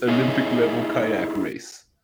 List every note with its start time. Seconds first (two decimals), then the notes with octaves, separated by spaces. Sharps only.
0.08 D#4 E4 G#4 C#5 D#5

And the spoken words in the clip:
Olympic level kayak race.